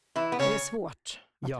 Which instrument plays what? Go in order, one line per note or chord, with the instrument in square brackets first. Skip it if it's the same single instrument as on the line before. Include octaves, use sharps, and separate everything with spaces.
[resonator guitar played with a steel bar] E3 E4
B3
[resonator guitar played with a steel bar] C#3 C#4 [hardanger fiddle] C#5